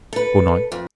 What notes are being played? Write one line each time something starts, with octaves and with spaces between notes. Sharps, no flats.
A4 B4
F2